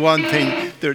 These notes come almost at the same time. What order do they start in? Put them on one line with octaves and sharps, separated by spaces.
E4 D#5 F5 D4 F4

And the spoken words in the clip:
one thing, they're,